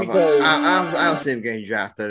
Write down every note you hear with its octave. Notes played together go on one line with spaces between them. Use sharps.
D4 C#5 F5 G5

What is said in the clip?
because- I, I, don't, I don't see him getting drafted.